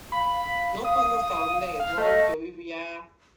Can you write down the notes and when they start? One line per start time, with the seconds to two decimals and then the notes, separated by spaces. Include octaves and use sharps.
0.12 F5 B5
0.84 D#6
1.80 F5
1.98 A3 D#5